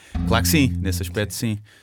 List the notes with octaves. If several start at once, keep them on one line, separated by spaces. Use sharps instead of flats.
F2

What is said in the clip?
Claro que sim, nesse aspecto sim.